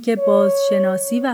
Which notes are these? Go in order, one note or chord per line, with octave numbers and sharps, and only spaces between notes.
C#5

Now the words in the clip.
که بازشناسی و